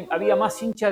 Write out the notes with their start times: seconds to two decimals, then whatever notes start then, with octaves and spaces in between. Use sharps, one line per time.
0.03 F#4
0.11 D#4
0.20 C5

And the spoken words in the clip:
había más hinchas